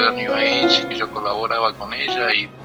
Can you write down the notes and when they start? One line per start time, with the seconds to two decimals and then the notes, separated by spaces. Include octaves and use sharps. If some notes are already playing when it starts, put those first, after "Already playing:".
Already playing: B3
0.28 C#4
0.40 C#4
0.51 B3
0.62 F4
2.08 F#4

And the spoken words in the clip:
era New Age, que yo colaboraba con ella y